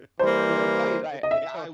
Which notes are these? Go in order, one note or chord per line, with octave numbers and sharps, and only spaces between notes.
E3 G3 A#3 C5
D#5
E5